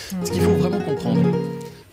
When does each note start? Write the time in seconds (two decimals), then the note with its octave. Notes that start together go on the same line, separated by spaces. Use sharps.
0.21 F#2 F3 B3 F4 G#4
0.30 A#4
0.39 G#4
0.73 F4
0.80 F#4
0.88 G#4
0.96 C#3 F3 A#3 A#4
1.05 B4
1.15 A#4
1.24 G#4
1.33 A#4